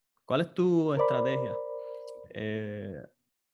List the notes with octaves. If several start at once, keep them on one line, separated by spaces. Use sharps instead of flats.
A#4 C5 D5 B5